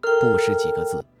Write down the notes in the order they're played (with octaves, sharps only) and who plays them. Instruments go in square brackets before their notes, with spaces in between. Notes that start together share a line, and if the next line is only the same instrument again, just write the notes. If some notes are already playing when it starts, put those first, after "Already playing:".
[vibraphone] A4 G5 [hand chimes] A#4 F6